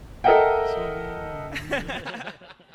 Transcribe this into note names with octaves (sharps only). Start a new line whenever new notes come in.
A4 A#4 D#5 E5 F#5 G5